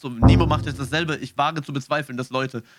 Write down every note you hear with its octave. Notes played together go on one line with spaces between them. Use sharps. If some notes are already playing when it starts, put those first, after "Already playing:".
C2 F2 A2